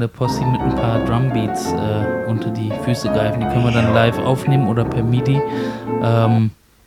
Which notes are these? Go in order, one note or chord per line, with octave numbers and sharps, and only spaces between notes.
C#2 C3 D#3 A3 C4 A#5
A5
C2 C3 F#3 C4 F#5
C#5
C2 C3 F3 C#5
A2 F3 A3 C4 F5
F#4
F2 D#3 A3 C4 A4
A#2 F#3 A3 C4 C5
A2 F3 C4
D#2 C#3 A3 C#5
C#5
C#2 C#3 A3 D#5
C#2 C#3 F3 F#5
F#2 F3 A3 C4 D#5
C5
C#5
A2 F#3 C4 A4
A2 F3 A3 F#4
C2 C3 D#3 A3
A#2 A3 C4 A4
A4
A#2 A3 C4
A#2 A3 C4 A4
F3 C4 F#5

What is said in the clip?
der Posse mit ein paar Drumbeats äh, unter die Füße greifen. Die können wir dann live aufnehmen oder per MIDI. Ähm,